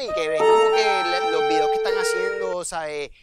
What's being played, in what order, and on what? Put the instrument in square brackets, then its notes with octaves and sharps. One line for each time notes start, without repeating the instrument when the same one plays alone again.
[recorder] D#5
[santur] A4 [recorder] A#5
[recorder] G5
A#4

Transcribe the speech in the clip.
Y que ves como que los videos que están haciendo, ¿sabes?